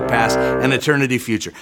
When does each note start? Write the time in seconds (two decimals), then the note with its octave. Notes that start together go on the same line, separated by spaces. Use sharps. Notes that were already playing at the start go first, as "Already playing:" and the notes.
Already playing: C2 C3 G3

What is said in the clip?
past and eternity future.